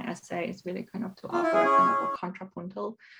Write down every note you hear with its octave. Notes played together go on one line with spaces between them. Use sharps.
F4
E4
G#4
C#4